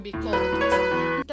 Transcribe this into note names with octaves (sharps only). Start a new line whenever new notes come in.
A2
F#3 B4
A2
C#5
F#3 B4
E2